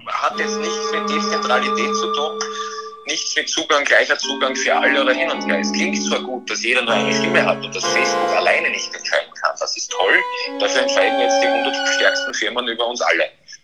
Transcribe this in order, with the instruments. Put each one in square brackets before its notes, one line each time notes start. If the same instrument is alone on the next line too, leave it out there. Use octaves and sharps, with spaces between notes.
[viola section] G#3 [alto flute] A4 [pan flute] D6
[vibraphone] A#3 C#4 G4
A#3 C#4 D4 D5 D#5 G5
B4 C5 D5 E5 G#5 A5
G#3 C#4 D4 F#4 A4
[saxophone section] C#3 A3
D3 G#3 A#3 F4 B4 C5
[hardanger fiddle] B4 B5
C#4 C#5
[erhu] G5
F#6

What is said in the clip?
Hat jetzt nichts mit Dezentralität zu tun, nichts mit Zugang, gleicher Zugang für alle oder hin und her. Es klingt zwar gut, dass jeder nur eine Stimme hat und dass Facebook alleine nicht entscheiden kann. Das ist toll. Dafür entscheiden jetzt die 100 stärksten Firmen über uns alle.